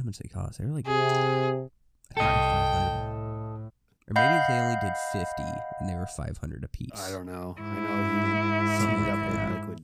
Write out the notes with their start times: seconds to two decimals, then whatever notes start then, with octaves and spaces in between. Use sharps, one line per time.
0.87 C3 G#4
2.17 C2 A4 D#5 G5
2.89 A2
4.16 D#5 F5 F#5 B5 G6 C7
7.60 G#2 E4